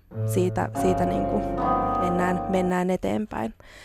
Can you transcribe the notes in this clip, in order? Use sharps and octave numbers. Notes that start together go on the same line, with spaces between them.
A2
G1 C#3 F3 C4 F#4 G5
D#3 A#3 B3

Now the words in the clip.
siitä, siitä niin kuin mennään, mennään eteenpäin.